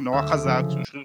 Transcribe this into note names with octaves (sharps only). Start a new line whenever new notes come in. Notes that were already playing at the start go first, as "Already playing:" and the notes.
D2 E5
C#3 F3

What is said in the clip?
נורא חזק, שהוא שריר